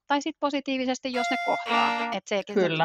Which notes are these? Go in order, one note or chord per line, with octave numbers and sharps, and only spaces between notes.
F5
A#3 D4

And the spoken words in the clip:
Tai sitten positiivisesti, jos ne kohtaa. Että sekin Kyllä.